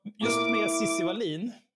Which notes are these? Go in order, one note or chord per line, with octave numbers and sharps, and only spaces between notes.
A#2 E4 A#4 D6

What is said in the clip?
just med Cissi Wallin,